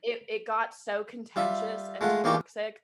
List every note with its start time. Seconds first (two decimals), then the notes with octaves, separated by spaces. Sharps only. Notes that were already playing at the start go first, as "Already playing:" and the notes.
1.36 G3 F4 E5
2.01 G#3 A3 F4 F#5
2.24 E2 A#3 D#4 F4 G4 C#6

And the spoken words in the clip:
it, it got so contentious and toxic